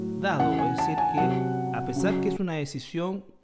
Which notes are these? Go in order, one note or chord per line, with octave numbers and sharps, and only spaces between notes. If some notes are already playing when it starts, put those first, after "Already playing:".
Already playing: A2 F#3
C#3 E3 F#5
G#5
A5
G#5
C3 F#3 F#5
C#3 F#3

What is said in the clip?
dado, es decir, que a pesar que es una decisión